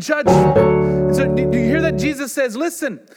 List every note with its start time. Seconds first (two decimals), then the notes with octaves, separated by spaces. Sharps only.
0.26 D2 D#3 F#3 G4 G#5
0.56 D2 F#3 A4 C#5